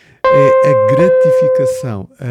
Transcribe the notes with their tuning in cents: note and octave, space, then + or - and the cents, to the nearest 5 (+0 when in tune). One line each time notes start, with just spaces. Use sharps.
C5 +5
C5 -25